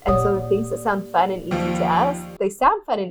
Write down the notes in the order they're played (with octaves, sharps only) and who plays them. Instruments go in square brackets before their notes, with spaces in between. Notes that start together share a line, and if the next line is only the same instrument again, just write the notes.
[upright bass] A#2 [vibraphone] G4 D5 [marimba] C#5 F#5 D#6
[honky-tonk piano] D#2 F3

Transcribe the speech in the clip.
And so the things that sound fun and easy to us, they sound fun and